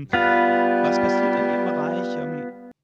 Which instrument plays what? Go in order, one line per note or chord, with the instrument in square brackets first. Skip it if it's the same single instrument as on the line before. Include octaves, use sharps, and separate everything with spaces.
[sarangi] G3 [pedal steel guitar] B3 F4 B4